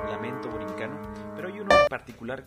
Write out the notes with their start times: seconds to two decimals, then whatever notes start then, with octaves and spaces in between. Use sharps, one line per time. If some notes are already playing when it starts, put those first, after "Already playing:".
Already playing: G#2 A3
1.70 D5